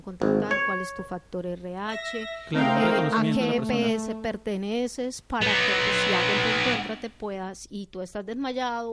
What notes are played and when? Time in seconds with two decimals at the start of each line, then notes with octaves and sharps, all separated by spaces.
0.22 G#1
0.51 C#5
1.87 E5 A#6
2.53 A3 C4 D#4 A#4 F5 G5
3.11 A3
5.41 B3 D#4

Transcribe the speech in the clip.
contactar, cuál es tu factor RH, Claro, un eh, reconocimiento a qué. EPS perteneces para que pues si alguien te encuentra te puedas y tú estás desmayado